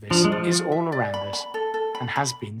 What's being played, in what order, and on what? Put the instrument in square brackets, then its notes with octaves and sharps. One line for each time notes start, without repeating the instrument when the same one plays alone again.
[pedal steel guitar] F3 [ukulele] D4
[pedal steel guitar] G#3
[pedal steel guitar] F3 [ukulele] F4
[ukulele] F4
E5
D5
B5
B5
A4
A4
B5
B5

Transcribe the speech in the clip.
this is all around us and has been